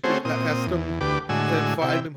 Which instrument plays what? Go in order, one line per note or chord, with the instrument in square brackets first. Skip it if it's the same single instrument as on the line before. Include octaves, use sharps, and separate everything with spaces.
[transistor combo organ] A3 C4 C#4 F#4 G#4 C5
A#2 C4 D#6
E2
D2 G4 B4 D6
A2 D3 G#3 F#4 G#5 E6
C3 E4 G5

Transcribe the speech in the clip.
Belastung, äh, vor allem im